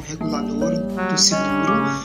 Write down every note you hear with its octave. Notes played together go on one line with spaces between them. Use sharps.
G3 A#3
C#5
F#3
C#4 D#5
C#3 D6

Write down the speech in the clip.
regulador do seguro.